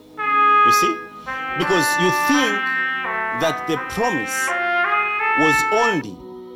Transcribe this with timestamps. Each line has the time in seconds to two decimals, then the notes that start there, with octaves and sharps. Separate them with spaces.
0.19 G#4
1.27 C4
1.62 D4
2.34 C4
3.06 A3
3.42 B3
3.77 C4
4.49 F4
4.85 G#4
5.20 A4